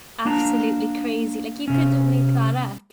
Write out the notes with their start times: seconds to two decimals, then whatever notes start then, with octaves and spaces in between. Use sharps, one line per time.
0.25 A#3 D4 A5 A#5
1.68 C3 C#4